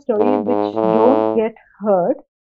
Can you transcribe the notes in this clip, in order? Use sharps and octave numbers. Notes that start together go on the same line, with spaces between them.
G#2
G#2
A2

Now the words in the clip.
stories which don't get heard